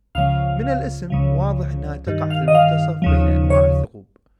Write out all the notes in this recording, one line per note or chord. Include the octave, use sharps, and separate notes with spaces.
C#2 C#3 F3 F5
C#2 C#3 F3
G2 D#3
F5
D#5
F5
D#2 C#3 F3
C#5